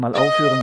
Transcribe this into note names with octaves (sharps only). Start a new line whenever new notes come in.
D#5